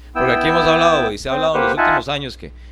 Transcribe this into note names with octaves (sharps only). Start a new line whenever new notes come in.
B3 E4 G5 E6
C4
A#3 G4 B4 C5 F#5
D#4 F4 E5 F#5 G#5 A5